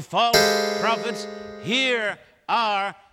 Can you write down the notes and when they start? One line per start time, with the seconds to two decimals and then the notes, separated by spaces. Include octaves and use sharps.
0.34 G#3 G4 A4 B4 C5 F5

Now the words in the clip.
false prophets. Here are